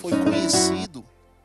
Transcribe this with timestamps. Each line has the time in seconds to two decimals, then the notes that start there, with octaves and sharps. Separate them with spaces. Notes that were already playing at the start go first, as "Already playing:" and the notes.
0.11 F#2 C#4 D#4
0.26 D#4
0.32 D4 E4
0.53 F#2 E4 F#4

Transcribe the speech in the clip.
foi conhecido